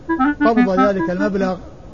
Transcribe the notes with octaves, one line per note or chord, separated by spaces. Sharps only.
E4
C4
D4
D4
B3
C4
E4
D4
B3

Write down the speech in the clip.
قبض ذلك المبلغ